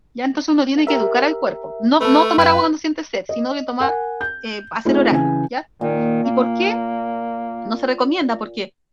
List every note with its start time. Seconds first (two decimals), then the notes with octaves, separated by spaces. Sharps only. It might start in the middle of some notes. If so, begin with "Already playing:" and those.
0.87 G4 A#4 E5
2.01 A3 A4 B4
2.38 F#2 B4 G5
3.29 D#5
3.80 A#4 F#5 G#5
4.21 G6
4.85 A3 C4 D#4 F4 G#4
5.11 C#3 E3 G#5
5.81 A#2 D#3
6.24 A#3